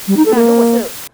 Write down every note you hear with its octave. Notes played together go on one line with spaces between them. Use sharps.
G3
D#4
A4
A#3